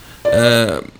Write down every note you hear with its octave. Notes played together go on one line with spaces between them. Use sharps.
D5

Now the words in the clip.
آه،